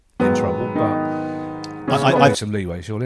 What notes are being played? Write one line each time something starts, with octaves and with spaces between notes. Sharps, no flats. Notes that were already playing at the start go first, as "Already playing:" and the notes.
G#2 D#3 F#3 B3
D#3 D#4
C#3 C#4
B3